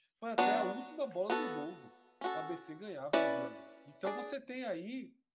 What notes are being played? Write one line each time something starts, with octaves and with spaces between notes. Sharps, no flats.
F#3 B3 D4 F#4
B3 F#4 A4
C#4 F#4 A4
C#4 E4 B4 D5
D4 G#4 D5